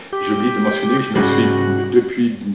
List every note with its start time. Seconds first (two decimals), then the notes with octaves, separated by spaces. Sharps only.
0.13 G4
1.16 G#2 C#3 G3 F#4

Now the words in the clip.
j'ai oublié de mentionner que je me suis, depuis